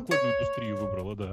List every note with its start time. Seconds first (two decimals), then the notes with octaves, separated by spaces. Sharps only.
0.11 C#5